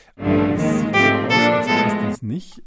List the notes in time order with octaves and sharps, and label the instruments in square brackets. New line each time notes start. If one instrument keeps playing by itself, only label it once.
[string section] A1 G2 D3 F3 A3
D#2 D#3 G#3
[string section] G#2 F3 A3 C4 [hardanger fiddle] G4
[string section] A#2 F3 A#3 D4 [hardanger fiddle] A4
[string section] A2 F3 G#3 B3 [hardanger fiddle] A4